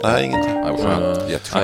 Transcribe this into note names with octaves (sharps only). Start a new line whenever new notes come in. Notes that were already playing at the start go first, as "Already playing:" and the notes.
Already playing: A#4
F5
D4 A#5
G5
A4
C#5